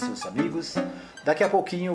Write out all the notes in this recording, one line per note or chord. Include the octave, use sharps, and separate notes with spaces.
B3
G#5 D6
A3 C#4 D4 G#4 A4
F3 F#3 C4 D4 C#5 D#5
G6
D#6 G#6 C7 D7